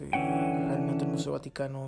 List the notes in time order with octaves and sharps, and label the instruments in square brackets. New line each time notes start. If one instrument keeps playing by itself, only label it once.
[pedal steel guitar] D3 E3 C#4 F#5 G5